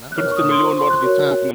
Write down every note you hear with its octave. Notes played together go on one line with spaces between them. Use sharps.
F#6
D#4 A#4 C#5 F6
C#6
D#6
C6
F4 A4 C5 C#6
C#6
C6
F#6
F#4 A#4 C#5 F#6